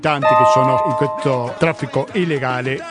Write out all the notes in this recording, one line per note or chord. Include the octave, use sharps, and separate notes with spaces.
D#5 A5 C6